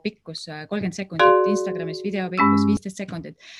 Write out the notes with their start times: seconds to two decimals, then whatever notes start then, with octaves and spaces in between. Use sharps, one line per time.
1.19 F#4 G#4 D5 F5 C6
2.38 G2 G#3 C#4 E6